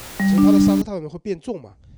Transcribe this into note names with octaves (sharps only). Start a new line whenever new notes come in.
G3
D4
G3